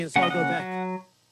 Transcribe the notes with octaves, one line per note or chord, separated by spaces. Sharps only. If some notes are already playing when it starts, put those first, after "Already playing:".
C#3 A#3 C#4 F#5
D#5
F#5
F#3